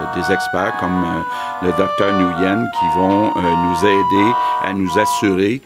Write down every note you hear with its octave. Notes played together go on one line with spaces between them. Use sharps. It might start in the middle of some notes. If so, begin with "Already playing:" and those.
Already playing: A#3 D#4 F#4
F#5
B3 D#4 F#4 G#5
B4
B3 D4 F4
D5
A#3 D4 F#4
F5
B3 F4 A#5
A#5
A#3 D4 F4 A#5
B5
A#3 D#4 F#4
A#3 F4 B5